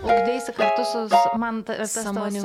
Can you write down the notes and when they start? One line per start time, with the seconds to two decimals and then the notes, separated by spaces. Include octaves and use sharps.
0.07 A#4 F5 G#5
0.58 G#4 C#5 E5 G#5
1.11 G#4 C#5 F5 A#5